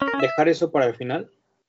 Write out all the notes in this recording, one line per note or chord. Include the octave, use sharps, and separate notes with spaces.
C#4
A#4
C#4
E5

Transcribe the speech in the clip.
dejar eso para el final